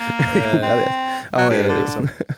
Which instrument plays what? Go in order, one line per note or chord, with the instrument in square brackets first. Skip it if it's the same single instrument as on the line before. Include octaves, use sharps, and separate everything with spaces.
[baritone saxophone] A#3
C4
F#3
G2
D3